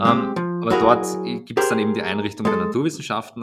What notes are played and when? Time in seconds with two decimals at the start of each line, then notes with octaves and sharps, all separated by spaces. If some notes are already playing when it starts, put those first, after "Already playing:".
0.05 G#3 C4 G4
0.36 F3
0.70 F#3 E4 F#4 G#4 A#4 F5
1.57 G4 G#4 A#4 C5
2.45 G#3 A4